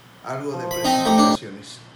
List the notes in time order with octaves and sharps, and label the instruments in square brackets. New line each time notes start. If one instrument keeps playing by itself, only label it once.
[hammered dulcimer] F3
[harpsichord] B5
C4 D#4
[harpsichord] A3 [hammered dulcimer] D#4 G4
[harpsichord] D4